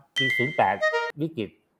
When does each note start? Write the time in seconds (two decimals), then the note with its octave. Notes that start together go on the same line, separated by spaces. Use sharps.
0.16 B6 G7
0.30 C7
0.81 D#5
0.93 A#4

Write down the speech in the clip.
ปีศูนย์แปดวิกฤต